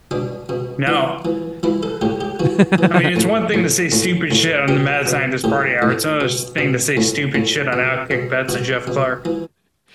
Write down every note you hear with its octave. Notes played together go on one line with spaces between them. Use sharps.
B2 D4
B2
E3
E3
E3 E4
A4
A2 G4
G4
E3 F#4
E3
A2
A2
A2
A2
B2 G4
B2
A2 G4
A2
B2
B2
A2
A2
B2
B2
B2 F#4
B2
E3